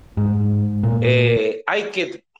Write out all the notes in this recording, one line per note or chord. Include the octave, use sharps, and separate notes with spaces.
G#2
A#2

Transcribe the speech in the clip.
Eh, hay que